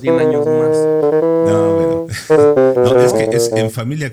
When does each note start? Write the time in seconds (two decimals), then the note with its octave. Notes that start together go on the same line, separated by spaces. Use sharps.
0.07 E3
0.20 D#3
0.33 D3
0.46 D#3
1.02 D3
1.12 D#3
1.22 E3
2.30 D#3
2.37 D3
2.56 C3
2.76 B2
2.90 C3
2.94 B2
3.13 A2
3.27 A2
3.33 A#2
3.51 A2